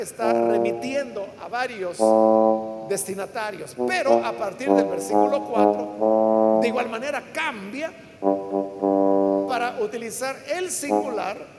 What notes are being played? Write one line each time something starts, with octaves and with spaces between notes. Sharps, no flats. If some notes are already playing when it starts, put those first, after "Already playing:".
A#2
A2
B2
A#2
G2
G#2
G#2
A2
G2
G2
G2
G#2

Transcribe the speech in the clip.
está remitiendo a varios destinatarios. Pero a partir del versículo 4, de igual manera cambia para utilizar el singular